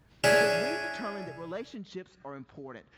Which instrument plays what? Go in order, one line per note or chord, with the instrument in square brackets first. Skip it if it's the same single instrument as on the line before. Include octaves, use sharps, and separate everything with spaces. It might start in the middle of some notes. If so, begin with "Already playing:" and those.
[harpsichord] C#4 D4 E4 G#4